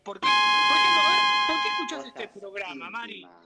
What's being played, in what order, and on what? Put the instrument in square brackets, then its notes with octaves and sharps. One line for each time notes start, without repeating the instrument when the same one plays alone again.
[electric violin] G#5 C6